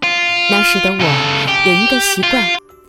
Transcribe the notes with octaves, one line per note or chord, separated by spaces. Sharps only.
F4
C#3 A4
G4
F4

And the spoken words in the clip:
那时的我有一个习惯，